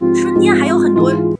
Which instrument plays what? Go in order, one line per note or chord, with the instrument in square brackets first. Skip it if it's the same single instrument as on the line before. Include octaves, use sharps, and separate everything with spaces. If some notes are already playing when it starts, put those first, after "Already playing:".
Already playing: [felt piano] G#2 F3 C4 G4 [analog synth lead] F4
[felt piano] G#2 F3 C4 G4
[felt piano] G#2 E3 G#3 E4 [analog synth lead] F4